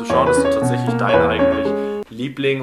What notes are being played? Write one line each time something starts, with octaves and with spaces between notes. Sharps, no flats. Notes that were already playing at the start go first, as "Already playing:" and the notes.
Already playing: A#3
E2 C#5
B4
C#4
C#5
B2
A#3
C#5
E2 B4
C#4 C#5
C#5
G#3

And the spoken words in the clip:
du schauen, dass du tatsächlich deinen eigentlich Liebling